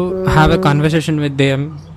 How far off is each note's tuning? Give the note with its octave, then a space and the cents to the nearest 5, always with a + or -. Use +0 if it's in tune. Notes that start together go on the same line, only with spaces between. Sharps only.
F#3 +20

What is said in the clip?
have a conversation with them